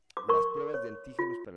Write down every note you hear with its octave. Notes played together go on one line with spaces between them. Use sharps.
D6
A#4 C#6
C#5
F4